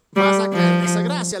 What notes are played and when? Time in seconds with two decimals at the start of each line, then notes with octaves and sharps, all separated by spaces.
0.16 G3
0.53 F3